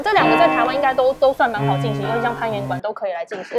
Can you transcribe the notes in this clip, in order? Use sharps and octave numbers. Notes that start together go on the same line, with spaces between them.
D#3 F#3 C4 D#4
C#3
C4 F#4 A#4
C3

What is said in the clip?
这两个在台湾应该都都算蛮好进行，尤其像攀岩馆都可以来进行。